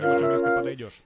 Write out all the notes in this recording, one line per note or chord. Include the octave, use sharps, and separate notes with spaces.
C#4 F4 A#4 C#5 F5 F6
E5 E6
F5 F6